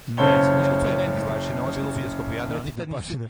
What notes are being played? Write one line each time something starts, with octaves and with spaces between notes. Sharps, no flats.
F#1 C#3 A4 C5 C#5 G7